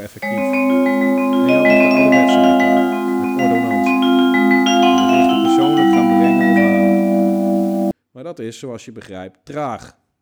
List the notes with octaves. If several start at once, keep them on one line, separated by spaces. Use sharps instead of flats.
G#3 C#5
C4
C4 C#5
F4
G#3
G#3
C4
F4
F4 D#5
G#3 E5
C4
E5
C4
G#3 F5
F4 F#5
F4 F5
G#3 F#5
F4
C4
G#3
C4
G#3 F5
G#3
G#3
C4
F4
F4
G#3
G#3
F4 F5
C4 F#5
F4 F#5
E5
C4 F5
E4 F#5
E4 G5
E4 F#5
G3 F#5
B3 F5
G3
G3 E5
G3
G3 D5